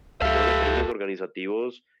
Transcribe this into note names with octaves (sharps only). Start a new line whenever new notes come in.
C#2 G4 A4 E5 F5